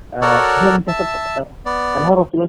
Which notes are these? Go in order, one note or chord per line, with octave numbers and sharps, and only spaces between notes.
F#4 A4 A#4 C#5 D5 F#5
E5 A5
B3 D5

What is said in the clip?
uh, kamu mencatat uh, padahal Rasulullah